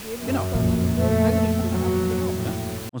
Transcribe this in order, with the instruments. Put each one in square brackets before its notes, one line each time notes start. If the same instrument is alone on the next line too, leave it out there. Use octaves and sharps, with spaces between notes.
[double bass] F#2
[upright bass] F2 A#2
[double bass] A3
G2 F#3
A2